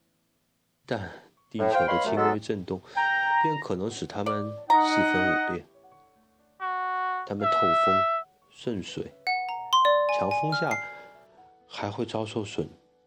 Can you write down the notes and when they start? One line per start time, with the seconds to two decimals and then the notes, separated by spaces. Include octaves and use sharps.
1.59 A2
1.73 C5 F5 G5
1.88 B4 C#5 D#5 F5 B5 C6
2.05 F#2 A3
2.17 F#3 G#3 B3 A4
2.97 G5 A#5
4.26 D5
4.70 D#4 D#5 F#5 A#5
6.61 F#4
7.42 E5
9.27 F#5
9.49 A#5
9.73 C6
9.85 D5
10.09 G#5
10.31 G#5
10.52 F6
10.71 C7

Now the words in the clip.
但地球的轻微震动便可能使它们四分五裂，它们透风。渗水，强风下还会遭受损，